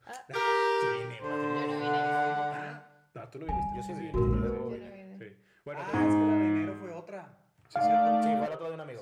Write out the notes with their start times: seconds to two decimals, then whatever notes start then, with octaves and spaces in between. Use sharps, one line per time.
0.33 G4 A#4
1.22 D3 C5
1.81 F#5
3.49 G3 G#5
4.14 A#1 G#2 F#4 A#4
4.33 A#3 A#4 C5
5.93 G#2
7.76 A3 D#4 D5 F5